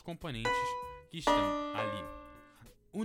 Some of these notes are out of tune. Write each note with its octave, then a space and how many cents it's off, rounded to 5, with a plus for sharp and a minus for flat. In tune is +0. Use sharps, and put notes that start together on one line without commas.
B4 +0 B5 +0
D4 +0 D#5 +0 A#5 +45
D4 +0 C5 +40